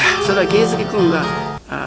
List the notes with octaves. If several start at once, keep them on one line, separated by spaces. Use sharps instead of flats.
F#4
G4
G#4
D2 G4 A4
D3 F3
D2
D3 F3
D2 G#4 A#4